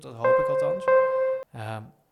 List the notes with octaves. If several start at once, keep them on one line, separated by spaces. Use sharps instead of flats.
C5
C5